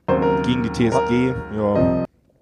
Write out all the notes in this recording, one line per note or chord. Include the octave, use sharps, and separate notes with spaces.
D#2 C#3 F#3 C4 C5
A#4
A#4
C2 C3 F3 C4 D#5